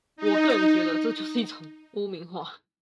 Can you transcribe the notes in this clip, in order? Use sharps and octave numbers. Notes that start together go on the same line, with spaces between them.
D#4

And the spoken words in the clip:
我个人觉得这就是一种污名化。